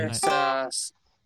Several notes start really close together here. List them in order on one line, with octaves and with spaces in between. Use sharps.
G4 G5 C5